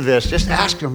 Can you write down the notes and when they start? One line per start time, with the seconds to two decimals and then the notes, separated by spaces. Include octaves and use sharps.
0.25 F3
0.37 G3
0.49 F3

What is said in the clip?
this. Just ask Him.